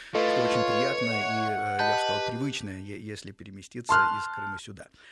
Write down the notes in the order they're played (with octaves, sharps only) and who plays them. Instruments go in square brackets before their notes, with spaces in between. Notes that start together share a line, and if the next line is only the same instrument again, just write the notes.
[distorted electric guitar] A2 A3 [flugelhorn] F4 [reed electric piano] A4 D#5 [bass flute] B4
[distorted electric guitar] C#5
[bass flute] E5 [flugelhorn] F#5
[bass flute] G4 [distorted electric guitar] B4 [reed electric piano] D#5 A5 G6
[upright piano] A5 C6 F6 F#6